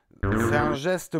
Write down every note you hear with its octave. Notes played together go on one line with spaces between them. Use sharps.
G2
A2
A#2
A#2